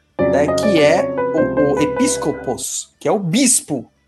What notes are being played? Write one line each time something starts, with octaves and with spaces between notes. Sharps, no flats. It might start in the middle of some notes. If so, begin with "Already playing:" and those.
F2 C#3 F#3 D5
D#5
D5
D5
C#5
B4
C#2 C3 F3 C5
C5
B4
B4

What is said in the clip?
né, que é o, o episcopos, que é o bispo